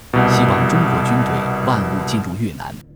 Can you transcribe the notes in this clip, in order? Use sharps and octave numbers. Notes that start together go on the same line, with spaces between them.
C2 B2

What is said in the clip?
希望中国军队万物进入越南，